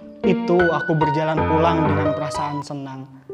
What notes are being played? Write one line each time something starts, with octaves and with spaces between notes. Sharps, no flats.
A#3
F#6
A#5
F2
G2
D#5
B5